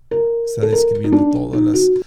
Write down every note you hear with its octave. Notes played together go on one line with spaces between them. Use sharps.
A#4
A4
A#4
D#4
D4
D#4
F#4